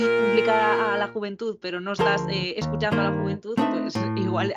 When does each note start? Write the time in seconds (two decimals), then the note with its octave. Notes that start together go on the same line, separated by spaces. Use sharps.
0.01 A#2 A#4
1.99 D2 F3 G#4 A#4 A5 C6
2.62 D#2
2.91 G2 D#3 G3 A#3 C5
3.57 A3 C4 D4 D#4 B4 E5
3.95 A2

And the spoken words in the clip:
implicar a, la juventud pero no estás escuchando a la juventud, pues igual